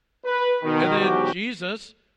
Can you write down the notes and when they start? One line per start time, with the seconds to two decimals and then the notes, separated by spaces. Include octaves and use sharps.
0.25 B4
0.64 B2 D#3
1.00 E2 G#2 F#3 F#4 G4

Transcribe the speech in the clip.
And then Jesus,